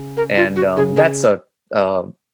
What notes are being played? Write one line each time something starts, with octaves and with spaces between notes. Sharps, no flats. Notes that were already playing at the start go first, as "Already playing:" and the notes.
Already playing: C#3
A#4
F4
F#4
C#3 G#4
G#4